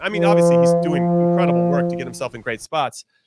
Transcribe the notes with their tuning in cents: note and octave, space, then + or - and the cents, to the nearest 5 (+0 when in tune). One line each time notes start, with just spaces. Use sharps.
F3 -40
F3 -15